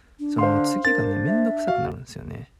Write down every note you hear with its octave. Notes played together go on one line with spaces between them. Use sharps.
D4
D3 C5 F5 C6
D4 A#4 A6
E5
F#4 F5